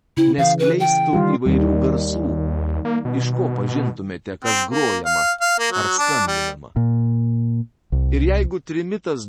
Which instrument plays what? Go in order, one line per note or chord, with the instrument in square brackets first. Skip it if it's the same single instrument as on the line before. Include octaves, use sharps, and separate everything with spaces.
[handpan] C#3 [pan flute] E4
[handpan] E3 [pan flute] F5
[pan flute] B4
G5
[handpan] D#3 G3 F4
[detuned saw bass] D#2 [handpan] D#3 G3
[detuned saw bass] A#3
B2
[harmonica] C4
A#3
F5
F5
A#3
F#3
D4
G3
[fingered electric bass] A#2
C2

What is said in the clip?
neskleistų įvairių garsų, iš ko pažintumėte, kas grojama ar skambinama. Ir jeigu trimitas